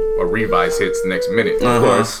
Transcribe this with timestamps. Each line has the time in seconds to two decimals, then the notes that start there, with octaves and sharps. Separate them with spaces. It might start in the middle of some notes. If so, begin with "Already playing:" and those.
Already playing: A4
0.39 A4
0.47 A#4
1.14 B4
1.32 A#4
1.43 G#4
1.49 A4
1.60 B4
1.71 A#4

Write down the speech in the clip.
a, a revise hits the next minute. Of uh-huh. course.